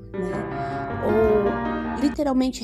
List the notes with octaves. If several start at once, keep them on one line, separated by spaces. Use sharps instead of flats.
G3
C#2
C#3
C#3
A#3
F4
G3
A#3
D#4
D#2